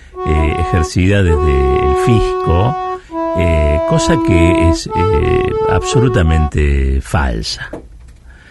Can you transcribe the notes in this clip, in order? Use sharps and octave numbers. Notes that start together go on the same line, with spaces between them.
F#4
E4
F#4
A4
F#4
E4
A4
F#4
A4
F#4
A4
F#4
F#4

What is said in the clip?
eh, ejercida desde el fisco, eh, cosa que es eh, absolutamente falsa.